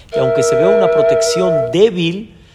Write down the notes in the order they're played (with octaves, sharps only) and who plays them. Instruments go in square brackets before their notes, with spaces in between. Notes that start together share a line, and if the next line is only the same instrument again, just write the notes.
[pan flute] A#4 [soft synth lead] E5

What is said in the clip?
Y aunque se ve una protección débil,